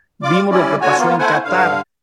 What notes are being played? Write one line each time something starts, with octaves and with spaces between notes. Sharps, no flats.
F4 D5 D6
G3 C#4 E4 D5
D3 F#4 C#5 G#5
A#3 B3 F4
A3 E4 C5 F#5 G#5
G2 D3 F5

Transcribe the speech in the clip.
Vimos lo que pasó en Qatar.